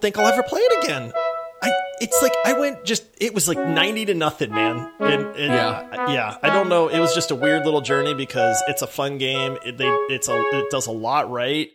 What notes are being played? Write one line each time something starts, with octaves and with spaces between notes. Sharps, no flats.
C#5 F#5
B4 E5
B4 E5
C#5 F#5
B4 E5
C#4 F#4
E4 G#4
G#3 C#4
B3 E4
B3
G#3 C#4
B4 E5
C#5 F#5
B4 E5
C#5 F#5
B4 E5
G#4 C#5
G#4 C#5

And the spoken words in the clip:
think I'll ever play it again. It's like I went just it was like 90 to nothing, man. And, and Yeah. uh, yeah, I don't know. It was just a weird little journey because it's a fun game. It, they it's a it does a lot right.